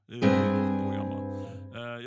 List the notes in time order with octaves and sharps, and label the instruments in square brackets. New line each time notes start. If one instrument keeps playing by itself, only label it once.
[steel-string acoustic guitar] G2 C4 G#4